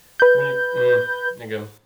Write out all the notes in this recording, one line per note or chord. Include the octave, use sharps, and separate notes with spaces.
B4 G6